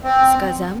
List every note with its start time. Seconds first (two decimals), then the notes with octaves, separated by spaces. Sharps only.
0.03 C4